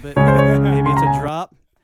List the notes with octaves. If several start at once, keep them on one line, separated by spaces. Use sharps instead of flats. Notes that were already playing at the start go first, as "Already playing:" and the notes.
C#2 C#3 G#3 C#4 C#5
C5
C#5
C6
A#5
G#5